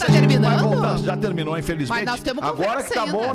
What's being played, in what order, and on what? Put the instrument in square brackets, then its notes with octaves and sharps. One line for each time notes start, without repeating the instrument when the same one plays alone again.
[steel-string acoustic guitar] D3 G#3 D#4 F#4 G4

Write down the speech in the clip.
Tá a gente vai voltar. Já terminou, infelizmente. Mas nós temos Agora que tá conversa bom, ainda.